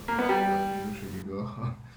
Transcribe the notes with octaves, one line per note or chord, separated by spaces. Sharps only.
A#3
B3
G3